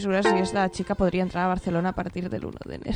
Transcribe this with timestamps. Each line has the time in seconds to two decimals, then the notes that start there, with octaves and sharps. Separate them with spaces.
0.25 F4 A4 G5 A#5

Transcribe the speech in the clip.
segura si esta chica podría entrar a Barcelona a partir del 1 de enero.